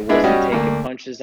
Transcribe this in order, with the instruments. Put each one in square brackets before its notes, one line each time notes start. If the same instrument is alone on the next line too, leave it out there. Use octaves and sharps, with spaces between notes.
[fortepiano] G#3 B3 D4 E4 G#4
G3 C#4 F#4 G4 D5 D#5
D2 A#3